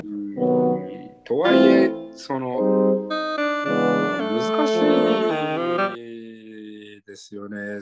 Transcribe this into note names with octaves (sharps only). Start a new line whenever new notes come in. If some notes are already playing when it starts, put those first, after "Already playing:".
C3 D#3 F#3 B3
E3 A3 C4 E4 F4
G3 C4 D#4 G#4 C5
D#4
D4
C#3 E3 G#3 B3 D4
A3
F3 A#3 D4
D#3
F3
G3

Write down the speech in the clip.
うんとはいえ、その、まあ難しいですよね。